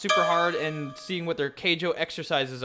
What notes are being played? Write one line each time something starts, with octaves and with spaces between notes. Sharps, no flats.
D#5 D6 D#6 G#6 D7 G7